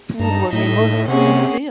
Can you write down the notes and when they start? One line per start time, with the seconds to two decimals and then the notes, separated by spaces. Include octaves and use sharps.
0.20 G2 D#4 A5 A#5
0.53 A2 D#5 E5
1.08 C3 A#3 C4 C#4 G#4 F#5